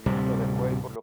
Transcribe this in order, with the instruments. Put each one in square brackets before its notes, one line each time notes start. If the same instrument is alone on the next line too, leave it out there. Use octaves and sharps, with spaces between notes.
[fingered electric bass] D1 C3 G3